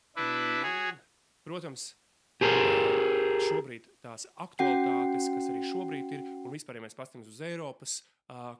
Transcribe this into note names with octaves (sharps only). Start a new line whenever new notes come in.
D4 E4 B4
F#4 G#4 C#5
G4 G#4 A#4
C#4 F#4 F#5 G5 C7